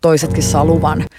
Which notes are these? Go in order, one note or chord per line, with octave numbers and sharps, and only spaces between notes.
A#1 F#2